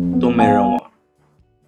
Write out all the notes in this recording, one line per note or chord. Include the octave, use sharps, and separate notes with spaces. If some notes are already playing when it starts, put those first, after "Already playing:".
Already playing: F2
B3
B3 F5 G#5